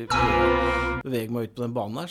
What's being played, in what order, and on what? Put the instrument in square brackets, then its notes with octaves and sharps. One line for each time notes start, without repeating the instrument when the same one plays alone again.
[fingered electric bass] C2 B2 [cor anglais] A#3 [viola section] C4 F4 B4 [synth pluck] G#5 E6